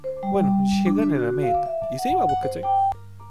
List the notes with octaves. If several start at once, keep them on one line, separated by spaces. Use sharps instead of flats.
C5
G3
D4
F#4
F5
E5
F#5
C5
G5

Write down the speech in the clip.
Bueno, llegar a la meta. Y se iba, pues, ¿cachai?